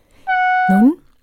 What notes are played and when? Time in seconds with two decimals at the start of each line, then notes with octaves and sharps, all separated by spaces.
0.28 F#5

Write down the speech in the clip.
Nun,